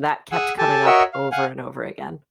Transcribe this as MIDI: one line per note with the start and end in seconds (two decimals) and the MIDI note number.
0.32 0.52 68
0.32 0.52 78
0.32 0.52 80
0.32 0.52 88
0.58 0.86 67
0.58 0.86 69
0.58 0.86 80
0.58 0.86 81
0.86 1.03 66
0.86 1.03 70
0.86 1.03 73
0.86 1.03 75
0.86 1.03 76
0.86 1.03 88
1.13 1.28 77
1.32 1.45 77
1.32 1.45 78
1.32 1.45 80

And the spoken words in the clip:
That kept coming up over and over again.